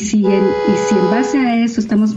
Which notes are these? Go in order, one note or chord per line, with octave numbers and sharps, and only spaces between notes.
G#4 B4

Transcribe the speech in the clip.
si en, y si en base a eso estamos